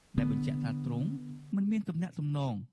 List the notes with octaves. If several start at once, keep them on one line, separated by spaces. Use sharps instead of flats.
D3 B3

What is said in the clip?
ដែលបញ្ជាក់ថាទ្រង់មិនមានទំនាក់ទំនង